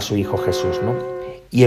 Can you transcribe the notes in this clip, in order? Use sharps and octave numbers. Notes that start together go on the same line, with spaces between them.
F#4 C5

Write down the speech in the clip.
su Hijo Jesús, ¿no? Y